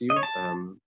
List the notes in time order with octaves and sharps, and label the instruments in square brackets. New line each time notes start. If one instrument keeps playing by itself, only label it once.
[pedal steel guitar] D#5
C#5
A5